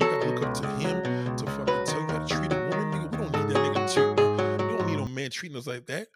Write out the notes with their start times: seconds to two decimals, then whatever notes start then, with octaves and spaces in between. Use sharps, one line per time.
0.01 F#3 A4
0.21 B2
0.42 C#2
0.63 C#2
0.85 F#3
1.05 B2
1.26 C#2
1.47 C#2
1.67 F#3 B4
1.88 D#3
2.09 D#2
2.31 D#2
2.51 F#3
2.72 D#3
2.92 D#2
3.13 D#2
3.34 G#2 A4
3.55 F#3 G#4
3.75 F#3 F#4
3.96 G#2 G#4
4.17 G#2 G#4
4.38 F#3
4.59 F#3
4.80 G#2